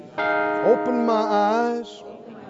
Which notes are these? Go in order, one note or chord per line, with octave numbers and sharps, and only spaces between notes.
D#4 G#4 F5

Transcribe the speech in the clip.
Open my eyes.